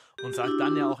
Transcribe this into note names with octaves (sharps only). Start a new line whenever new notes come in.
G4
F#4
D4
E4
D4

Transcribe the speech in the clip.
und sagt dann ja auch